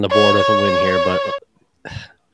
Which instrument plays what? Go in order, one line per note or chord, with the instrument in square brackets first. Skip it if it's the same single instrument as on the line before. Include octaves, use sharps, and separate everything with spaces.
[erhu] C#5
C#5